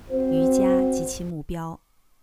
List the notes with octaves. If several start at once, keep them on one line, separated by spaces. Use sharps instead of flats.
C4 F#4 C5